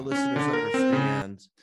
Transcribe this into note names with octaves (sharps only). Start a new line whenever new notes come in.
C#4
D3
A#4
C4
C#3